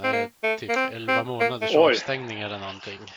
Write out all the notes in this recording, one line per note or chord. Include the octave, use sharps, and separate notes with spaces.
C4
A#3
A3
A#3
C4
C4
A#3
A3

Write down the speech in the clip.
Eh, Typ 11 månaders Oj. avstängning eller någonting?